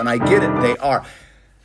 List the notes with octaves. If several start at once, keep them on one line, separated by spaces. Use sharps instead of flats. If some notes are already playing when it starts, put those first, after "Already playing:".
Already playing: D#6
F2 C3 D#3 G3 D4
B2 B3 D6